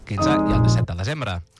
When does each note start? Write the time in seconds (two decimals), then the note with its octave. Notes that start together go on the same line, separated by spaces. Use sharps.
0.18 F1 G#3 D#4 D#6
0.50 A#1